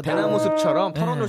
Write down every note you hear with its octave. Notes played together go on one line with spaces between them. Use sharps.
D#4 E4 B4 D5